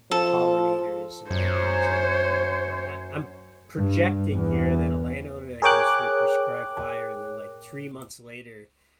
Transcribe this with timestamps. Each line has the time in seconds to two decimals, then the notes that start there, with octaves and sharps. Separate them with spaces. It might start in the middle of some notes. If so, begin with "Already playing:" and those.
0.11 F3 A4
1.31 F#2 C5 C#5
3.75 G2
4.31 E2
5.62 G#4 A#4 C#5 G5 D6 F#6